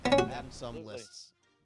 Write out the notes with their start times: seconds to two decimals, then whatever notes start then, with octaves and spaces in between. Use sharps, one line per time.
0.06 B3
0.12 C#4
0.18 F#4